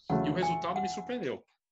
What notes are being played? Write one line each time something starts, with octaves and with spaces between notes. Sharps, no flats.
E2 C#3 F#3 A3 F#5
G#5
F#5